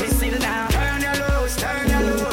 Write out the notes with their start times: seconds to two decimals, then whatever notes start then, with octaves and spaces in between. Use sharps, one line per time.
0.07 B3 C#4
1.73 C4
1.84 A3 B3
1.99 G#3 A#3